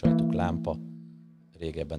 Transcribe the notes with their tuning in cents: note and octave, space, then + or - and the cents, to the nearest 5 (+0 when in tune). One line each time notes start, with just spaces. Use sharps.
E3 +0 A#3 -40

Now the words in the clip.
rajtuk lámpa, régebben